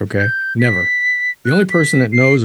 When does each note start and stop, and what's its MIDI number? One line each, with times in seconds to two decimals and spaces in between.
0.18 0.54 91
0.60 1.31 95
1.45 1.63 90
1.70 2.06 95
2.12 2.33 96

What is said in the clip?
Okay. Never. The only person that knows